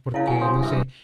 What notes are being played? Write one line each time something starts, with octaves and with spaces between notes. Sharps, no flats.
C#3 E4 A4 F5
F#3 G#5
G#4 C5
G2 E5